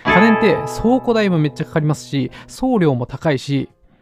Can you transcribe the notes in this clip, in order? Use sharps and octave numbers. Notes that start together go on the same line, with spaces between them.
B2 E4 G#4 A4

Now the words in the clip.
家電って倉庫代もめっちゃかかりますし、送料も高いし、